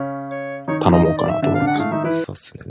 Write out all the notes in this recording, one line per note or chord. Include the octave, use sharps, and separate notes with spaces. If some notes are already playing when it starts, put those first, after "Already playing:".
Already playing: C#3 C#4
C#5
D#3 D#4 C#5
D#5
D#5
D5
E5
D3 D4 E5
F5
D3 D4
F#5
G#3
A2 A3 F5
D#3 D#4 E5
E3 E4 B4